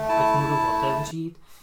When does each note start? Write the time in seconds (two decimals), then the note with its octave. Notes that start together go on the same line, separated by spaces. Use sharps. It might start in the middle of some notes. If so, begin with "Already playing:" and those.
Already playing: A3
0.09 E4 A5
0.39 E4
0.70 A3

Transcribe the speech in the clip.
ať mu jdu otevřít,